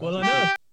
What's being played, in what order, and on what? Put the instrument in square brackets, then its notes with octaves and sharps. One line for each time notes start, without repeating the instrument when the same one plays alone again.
[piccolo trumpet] G4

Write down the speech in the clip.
Well, I know.